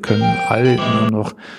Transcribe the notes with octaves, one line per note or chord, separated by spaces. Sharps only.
A#4 C5
G5
B5
C3 E3 G#3 D6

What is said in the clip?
können alle nur noch